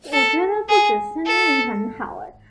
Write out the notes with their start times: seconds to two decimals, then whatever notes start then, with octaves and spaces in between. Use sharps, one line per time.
0.13 A4
0.69 G#4
1.26 A4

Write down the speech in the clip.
我觉得不只是命很好，哎。